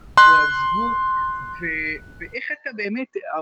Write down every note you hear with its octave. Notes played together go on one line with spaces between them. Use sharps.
C6 F#6